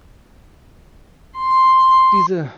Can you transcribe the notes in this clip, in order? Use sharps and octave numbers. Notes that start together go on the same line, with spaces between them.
C6